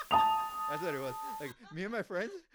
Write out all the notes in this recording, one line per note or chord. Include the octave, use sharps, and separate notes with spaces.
A5 D#6 F7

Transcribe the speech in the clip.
that's what it was like me and my friends